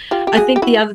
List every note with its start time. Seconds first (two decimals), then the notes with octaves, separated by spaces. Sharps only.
0.11 F4 G4
0.27 G4
0.37 F#4 G#4
0.56 G4
0.62 E4 F#4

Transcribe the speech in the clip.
i think the other